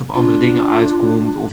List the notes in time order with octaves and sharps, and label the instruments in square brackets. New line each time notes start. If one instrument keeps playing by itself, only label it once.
[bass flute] D4 [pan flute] F4